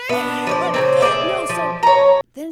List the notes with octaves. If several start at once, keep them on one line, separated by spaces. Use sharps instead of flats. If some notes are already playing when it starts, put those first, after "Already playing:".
B3 D4
F3 C#5 D5
C#3 A#3 C4
G#4 B4 D5 E5
F3
C#5 A#5